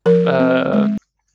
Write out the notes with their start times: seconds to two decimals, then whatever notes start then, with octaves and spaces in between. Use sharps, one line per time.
0.06 F3 A#4
0.39 C4
0.73 G#3